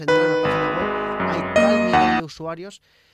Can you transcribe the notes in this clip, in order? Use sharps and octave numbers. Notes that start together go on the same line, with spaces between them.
D#3 B4
G#1
G#3
F#2
A#3 D#5
D#2 F#5